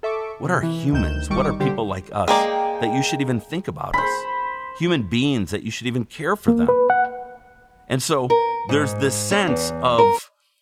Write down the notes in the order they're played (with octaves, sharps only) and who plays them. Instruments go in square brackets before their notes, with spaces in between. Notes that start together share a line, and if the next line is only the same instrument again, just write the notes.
[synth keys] A4 E5 C#6 D6
C3
E3
D2 D#3 G6 E7
G#1 D#3 G3 C#6 D6
D3 G3 G4 C5
[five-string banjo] G#3 A#3 D5 [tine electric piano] G#4 A#5 [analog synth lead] G5
[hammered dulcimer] C5 B5
[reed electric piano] A#3
B4
F#5
[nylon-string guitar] A#4
G#2
C#4
E2
A#4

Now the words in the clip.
What are humans? What are people like us that you should even think about us? Human beings that you should even care for them. And so there's this sense of